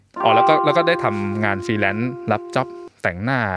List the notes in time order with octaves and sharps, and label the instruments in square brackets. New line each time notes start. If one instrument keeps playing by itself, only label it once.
[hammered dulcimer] F4 G4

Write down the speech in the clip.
อ๋อแล้วก็แล้วก็ได้ทำงานฟรีแลนซ์รับ job แต่งหน้า